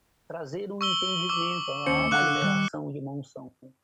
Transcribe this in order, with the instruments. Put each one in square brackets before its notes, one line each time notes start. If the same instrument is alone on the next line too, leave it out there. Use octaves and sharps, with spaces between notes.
[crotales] C#6 E6 G7
D6 E6
[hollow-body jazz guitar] D#2 C#4 C5 [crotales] C#7
[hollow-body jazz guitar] D3 F5 F#5 [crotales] D6 F#6
[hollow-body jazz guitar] D#3 G3 [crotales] F#6